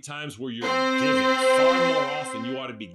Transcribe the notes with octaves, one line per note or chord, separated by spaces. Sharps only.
C4 C5